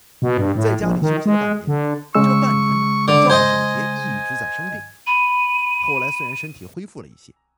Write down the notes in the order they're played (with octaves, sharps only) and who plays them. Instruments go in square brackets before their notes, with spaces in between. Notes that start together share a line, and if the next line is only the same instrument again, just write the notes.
[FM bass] B2
G2
A2
A#1
D#3
G#3
D3
[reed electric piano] C#3 G#3 E6 [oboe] C#6
[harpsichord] D3 [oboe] D6
[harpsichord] C5 D#5 [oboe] G#5
[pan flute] B5 [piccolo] D#7